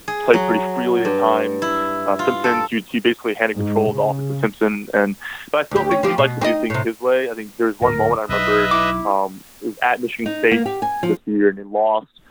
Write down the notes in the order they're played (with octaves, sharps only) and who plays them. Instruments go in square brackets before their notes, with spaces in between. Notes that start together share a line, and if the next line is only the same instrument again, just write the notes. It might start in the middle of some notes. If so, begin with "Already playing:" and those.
[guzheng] G#4
F#3
G2
E4
F4
A4
[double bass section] G#2
C#3
[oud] D2 G4
C#4
F3 G4
B2
C4 D#4 D#5
A2 C3
[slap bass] D1 G#2 [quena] A#4
[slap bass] B1 [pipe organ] B4 D#5 E5 [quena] D#6
[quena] E4 [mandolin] D6
[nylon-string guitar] D#4
A#3
G4
G#5
F3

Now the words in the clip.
play pretty freely at times. Uh, Simpson, he, he basically handed control of the offense to Simpson, and but I still think he likes to do things his way. I think there's one moment I remember um, it was at Michigan State this year, and they lost,